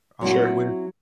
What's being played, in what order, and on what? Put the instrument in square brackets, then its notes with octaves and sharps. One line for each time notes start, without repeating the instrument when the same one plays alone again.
[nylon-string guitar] F#3 C4 E4 F#4